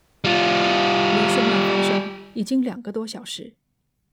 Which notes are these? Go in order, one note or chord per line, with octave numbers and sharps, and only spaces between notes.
G3 F4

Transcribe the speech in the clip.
离凶案发生已经两个多小时。